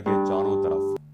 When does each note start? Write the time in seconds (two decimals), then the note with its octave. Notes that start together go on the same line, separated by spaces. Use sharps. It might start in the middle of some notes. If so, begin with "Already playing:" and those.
0.06 G2